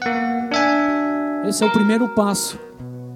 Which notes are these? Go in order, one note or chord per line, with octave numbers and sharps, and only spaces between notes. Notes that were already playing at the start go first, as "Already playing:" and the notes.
A#3 F#5
D4 E5 G#5
A#4